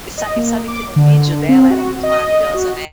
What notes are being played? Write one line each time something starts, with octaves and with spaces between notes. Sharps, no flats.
D#5
A#3
D6
D3
C4
F#4
D#5
F#4